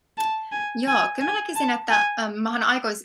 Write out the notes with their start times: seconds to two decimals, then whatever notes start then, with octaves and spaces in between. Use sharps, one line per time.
0.17 A5
0.52 G#5
0.87 G#5
1.21 G#5
1.56 A5
1.90 G#5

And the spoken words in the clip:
Joo, kyllä mä näkisin, että ähm, mä oon